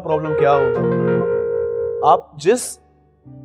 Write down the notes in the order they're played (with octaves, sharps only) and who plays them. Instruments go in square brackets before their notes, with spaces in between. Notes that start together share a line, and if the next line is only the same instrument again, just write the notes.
[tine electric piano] C5
A#4
G#4
A#4
[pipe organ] C3 F3 A#3 F4 [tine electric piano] C5
[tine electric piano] A#4
C5
G#4
A#4